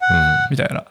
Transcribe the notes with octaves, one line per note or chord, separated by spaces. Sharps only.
F#5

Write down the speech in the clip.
うん。みたいな。